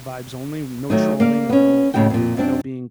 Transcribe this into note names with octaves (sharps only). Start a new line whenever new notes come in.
D#3 F#3 A3 D#4
A#3 D5 F5
B3 C#4
D#2 A2 C#3 F#4 G5
F2 A#2
F#2 C4 D4